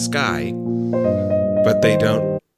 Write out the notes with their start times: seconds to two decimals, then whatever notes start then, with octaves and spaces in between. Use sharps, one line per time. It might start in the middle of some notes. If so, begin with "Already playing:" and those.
Already playing: A#2 F3
0.26 F3
0.65 A#2
0.93 C5
1.04 G2 D#5
1.30 D#5
1.43 G2
1.56 D#5
1.82 D#3 C5
2.21 G3